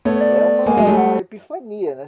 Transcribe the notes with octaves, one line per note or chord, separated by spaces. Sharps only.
A3 B3 C#5
C#5
D5
G#3 A#3 G#5
F#3 G#3
G3 A3
F#5